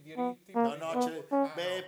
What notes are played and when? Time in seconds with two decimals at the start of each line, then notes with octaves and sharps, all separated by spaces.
0.18 B3
0.56 A#3
0.95 B3
1.32 C#4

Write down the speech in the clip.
diritti... No, no, dopo- Ah, beh, no.